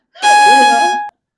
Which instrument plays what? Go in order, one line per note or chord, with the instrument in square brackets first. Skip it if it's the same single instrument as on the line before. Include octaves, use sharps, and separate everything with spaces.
[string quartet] G#5